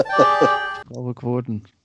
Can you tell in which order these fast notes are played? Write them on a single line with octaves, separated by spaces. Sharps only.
A5 G5 D5 G4 G#4